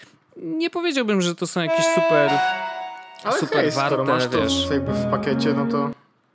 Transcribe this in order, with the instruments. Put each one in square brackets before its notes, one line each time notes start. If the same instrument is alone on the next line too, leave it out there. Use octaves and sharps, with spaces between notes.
[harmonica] E4
F#5 A#5
[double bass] D#4
F2 C#4
B2 G#3
C#3 A#3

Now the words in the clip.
Nie powiedziałbym, że to są jakieś super. Ale super hej, warte, skoro masz to wiesz. jakby w pakiecie, no to.